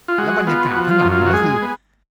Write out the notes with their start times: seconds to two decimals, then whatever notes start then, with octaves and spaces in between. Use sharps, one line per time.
0.08 F4
0.18 G#3 F#4
0.47 B3 F4
0.69 F#4
0.76 F3
0.91 F4
1.05 F#2
1.12 F4
1.27 F#4
1.33 G#3 G#4
1.62 B3